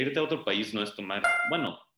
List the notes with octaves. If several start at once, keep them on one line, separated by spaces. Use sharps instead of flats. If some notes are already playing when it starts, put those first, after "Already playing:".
F5